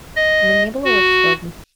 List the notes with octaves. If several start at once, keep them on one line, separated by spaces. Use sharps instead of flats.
D#5
F#4